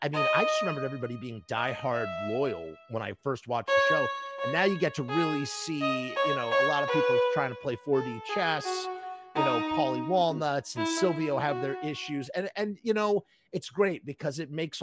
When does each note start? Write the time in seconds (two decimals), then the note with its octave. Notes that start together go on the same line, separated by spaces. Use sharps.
0.13 D#5
1.56 D#5
1.91 E5
3.67 C#5
4.39 C#5
5.09 G#4
5.81 D#5
6.16 C#5
6.51 C#5
6.88 B4
7.93 A4
8.29 G#4
8.65 F#4
9.35 D#4
10.77 E4
11.48 F#4